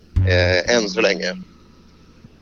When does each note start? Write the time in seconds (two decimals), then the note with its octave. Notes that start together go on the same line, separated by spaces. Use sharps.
0.16 F#2
0.66 F#3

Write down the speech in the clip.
eh, än så länge.